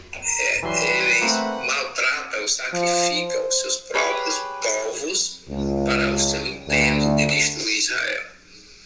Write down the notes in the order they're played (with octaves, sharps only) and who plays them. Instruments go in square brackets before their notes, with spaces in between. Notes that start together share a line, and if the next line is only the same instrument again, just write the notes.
[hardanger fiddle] A#4 [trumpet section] A#5
[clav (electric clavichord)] E3 F#3 G3 [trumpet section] B4 [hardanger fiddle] E5 C6
[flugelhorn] A3 [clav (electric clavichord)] A#3 C4 [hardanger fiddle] F#5
[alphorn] F3
C5
[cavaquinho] G4 G#4 B4 C#5
[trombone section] C#2
D2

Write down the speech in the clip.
é, eles maltratam sacrificam os seus próprios povos para o seu intento de destruir Israel.